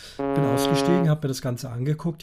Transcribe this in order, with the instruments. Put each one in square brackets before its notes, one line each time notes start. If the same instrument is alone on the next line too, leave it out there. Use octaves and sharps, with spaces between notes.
[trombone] C#3